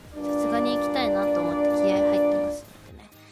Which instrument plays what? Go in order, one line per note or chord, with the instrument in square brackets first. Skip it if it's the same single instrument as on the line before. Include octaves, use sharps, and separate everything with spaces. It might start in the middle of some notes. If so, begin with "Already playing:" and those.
[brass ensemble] G2 A#2 D4 D5